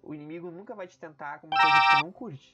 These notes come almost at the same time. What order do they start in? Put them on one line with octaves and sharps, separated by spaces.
G5 E6 A#5 D6